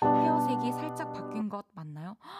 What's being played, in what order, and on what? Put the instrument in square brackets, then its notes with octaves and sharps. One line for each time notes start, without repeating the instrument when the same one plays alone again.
[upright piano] B2 G3 B3 D4 [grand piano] A5